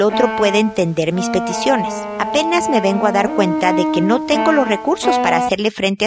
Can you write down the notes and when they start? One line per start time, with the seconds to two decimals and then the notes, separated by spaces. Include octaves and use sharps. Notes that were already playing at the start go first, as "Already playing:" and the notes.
0.09 A3
1.16 A#3
1.50 A3
1.85 G#3
2.20 A3
2.56 A3
2.91 A#3
3.27 D#4
3.62 D#4
4.32 A3
5.03 B3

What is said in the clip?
otro pueda entender mis peticiones. Apenas me vengo a dar cuenta de que no tengo los recursos para hacerle frente